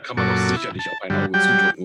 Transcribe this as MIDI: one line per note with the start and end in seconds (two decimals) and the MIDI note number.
0.17 0.56 42
0.17 0.56 46
0.17 0.56 54
0.17 0.56 69
0.17 0.56 85
0.17 0.56 86
0.56 0.71 64
0.79 0.98 81
1.10 1.26 43
1.10 1.26 50
1.10 1.26 54
1.10 1.26 55
1.34 1.70 54
1.34 1.70 55
1.34 1.70 67
1.34 1.70 79